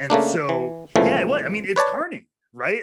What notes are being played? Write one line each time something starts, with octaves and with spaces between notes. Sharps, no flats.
C#3 A3 A#3 D4
E3
C2 A#2 C#3 E3 F3 A3
B4 C#5 D5 A5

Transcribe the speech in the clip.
And so, yeah, what I mean, it's carning, right?